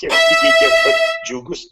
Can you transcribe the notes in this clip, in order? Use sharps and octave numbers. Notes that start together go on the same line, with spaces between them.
E5